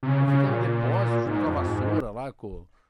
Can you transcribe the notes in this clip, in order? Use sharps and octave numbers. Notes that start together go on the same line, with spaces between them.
C3
C#3
C#3
A#2
G#2
F2
G#2